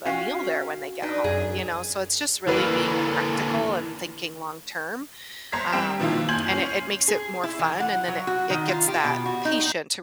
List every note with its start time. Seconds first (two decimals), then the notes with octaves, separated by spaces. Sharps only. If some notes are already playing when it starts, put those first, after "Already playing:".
0.05 C#4 F#4 F5 G5
1.02 D4 D#4 B4
1.24 F#2 G#4
2.47 D3 E3 A#3 B4
5.52 G1 C5 A#5 G#6 B6
5.73 G3 C4 G5 E7
6.00 B2 D#3 F3 A#3 E4 F4
6.28 F#1 G#5 C6 G6 G#6 F#7
6.51 C#4 C7
7.08 G#4
7.43 E4
7.59 E3
7.80 F#5
8.08 F#3
8.27 F#4
8.50 D#3
8.69 F4
8.88 G4
9.04 B2
9.26 F#4
9.45 D#4